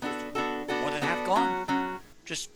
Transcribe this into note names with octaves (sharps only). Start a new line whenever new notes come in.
B3 D4 F#4 A4
B3 D4 F#4 A4
B3 D4 F#4 A4
B3 D4 F#4 A4
F#3 C#4 F#4
F#3 C#4 F#4